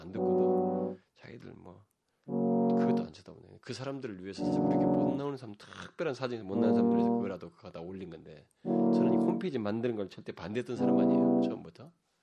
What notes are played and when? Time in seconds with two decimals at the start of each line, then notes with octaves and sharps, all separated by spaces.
0.14 G2 F#3 B3 F#4
2.28 C#3 F#3 A#3
4.39 E2 C#3 F#3 A#3 D4
6.53 A#2 G3 A#3
8.64 D3 F#3 A#3 E4
10.77 C#3 G3 B3 E4